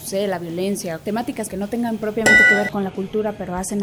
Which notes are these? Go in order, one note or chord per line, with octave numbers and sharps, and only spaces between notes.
F#5 B6